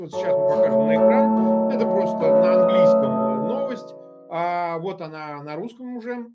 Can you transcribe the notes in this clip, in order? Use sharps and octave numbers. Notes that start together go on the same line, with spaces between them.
A2 F#3 A3 A4
A2 F#3 A3
A2 F#3 A3 A4
D#3 F#3 A3
D#3 F#3 A3
C#3 F#3 A3 B4
C#5
D#5
C#3 F#3 A3 D#5
E5
A2 E3 A3 D#5